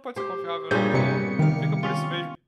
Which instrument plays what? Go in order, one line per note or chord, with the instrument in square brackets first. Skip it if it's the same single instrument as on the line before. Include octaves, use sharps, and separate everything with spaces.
[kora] G4 C5
[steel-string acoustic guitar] G2 C#4 G#4 [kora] A#2 G3 [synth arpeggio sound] G6
[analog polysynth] C3 G3 C#7 [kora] A#3 B3
[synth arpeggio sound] D#3 [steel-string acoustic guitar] G4 F5
[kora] C#4 F4